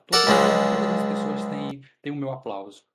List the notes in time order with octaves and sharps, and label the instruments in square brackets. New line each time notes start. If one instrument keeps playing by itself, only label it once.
[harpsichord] A4 A#4 D5 F#5 A#5
C#2 D3 F3 F#3 G#3